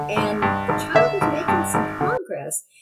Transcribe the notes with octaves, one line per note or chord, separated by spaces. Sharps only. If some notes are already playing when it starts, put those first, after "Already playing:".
Already playing: D3
G#1
G2
G#1
D3 E5
G#1
G2
G#1
D3